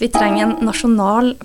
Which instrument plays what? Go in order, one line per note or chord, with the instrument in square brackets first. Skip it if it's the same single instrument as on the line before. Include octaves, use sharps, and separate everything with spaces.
[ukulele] D#4 E4 G#5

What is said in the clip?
vi trenger en nasjonal